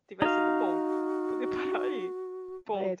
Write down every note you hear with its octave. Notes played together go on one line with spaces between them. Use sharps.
D#4 F#4 F5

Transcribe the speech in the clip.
Tivesse sido bom. Podia parar aí. Ponto.